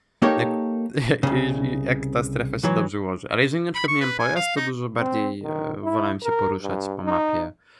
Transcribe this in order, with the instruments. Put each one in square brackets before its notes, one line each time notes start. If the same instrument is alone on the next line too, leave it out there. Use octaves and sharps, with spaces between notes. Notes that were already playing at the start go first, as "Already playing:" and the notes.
[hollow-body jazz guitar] A#3 D#4 G4 A4 A#4 C#5
C2 C#3
E3 F#3
[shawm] B5
C#6
B4
G#5
F5
D#4
[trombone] C4
D#3
E4
A#4
G2
D#4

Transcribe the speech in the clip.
Jak, jak ta strefa się dobrze ułoży. Ale jeżeli na przykład miałem pojazd, to dużo bardziej e, wolałem się poruszać po mapie